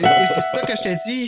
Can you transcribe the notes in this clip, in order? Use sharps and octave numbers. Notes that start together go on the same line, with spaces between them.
E5 F#5